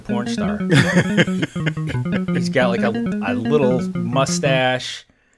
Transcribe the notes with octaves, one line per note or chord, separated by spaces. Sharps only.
G#3
A#3
G#3
F#3
G#3
F#3
F3
F#3
F#3
G#3
F#3
F3
D#3
D#3
B2
F3
G#3
F#3
F3
F#3
G#3
A#3
F#3
G#3
B3
A#3
G#3
F3
F#3
F3
D#3
F3
D#3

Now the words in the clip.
porn star. he, has got like a a little mustache.